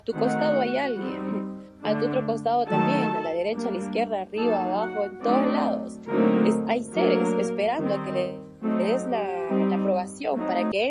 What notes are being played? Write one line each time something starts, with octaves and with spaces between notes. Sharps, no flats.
D#3 A3 C4 D#4 F#4 F#5
G3 C4 D#4
D3 A3 D4
D#3 F#3 A3 A4 A5
G3 A#3 D4
F#3 A#3 D#4 A4 A5
F#4 F#5
F#3 A3 C4 D4 D#4 D5
D3 F#3 A3 A#3 C4 D#4 A#4
F#3 A3 A#3 D4 A#4
D#3 G3 C4
F#3 A3 C4 D#4 A4
G4
G3 C4 D#4
F#3 A3 C4 D#4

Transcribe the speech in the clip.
tu costado hay alguien, a tu otro costado también, a la derecha, a la izquierda, arriba, abajo, en todos lados. Es, hay seres esperando a que le des la, la aprobación para que